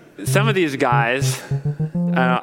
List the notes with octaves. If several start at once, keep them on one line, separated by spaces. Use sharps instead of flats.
C3
C#3
C#3
C3
C#3
D3
D#3
F3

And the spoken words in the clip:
some of these guys, uh,